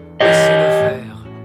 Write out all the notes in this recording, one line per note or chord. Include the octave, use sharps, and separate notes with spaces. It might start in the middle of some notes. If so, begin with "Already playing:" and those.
G4 C#5 D#5